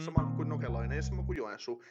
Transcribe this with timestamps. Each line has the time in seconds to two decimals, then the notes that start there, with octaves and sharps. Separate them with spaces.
0.17 A#2 D#3 C4
0.68 C2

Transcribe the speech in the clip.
sama kuin Nokelainen ja sama kuin Joensuu.